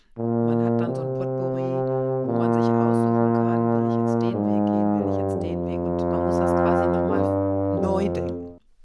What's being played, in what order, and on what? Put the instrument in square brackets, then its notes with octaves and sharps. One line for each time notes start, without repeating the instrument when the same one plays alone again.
[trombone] A#2
C3
A#2
G#2
G2
F2
G2
F2